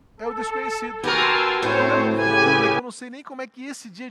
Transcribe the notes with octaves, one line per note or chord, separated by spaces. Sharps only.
A4
B3 F#4 G4 A#4 G#5 A5 C6 E6
A2 A3 C4 C5 C#5
C#3 G4 A4 B4 G#5